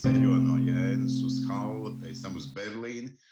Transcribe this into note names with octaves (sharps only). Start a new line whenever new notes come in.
C3 A3 C4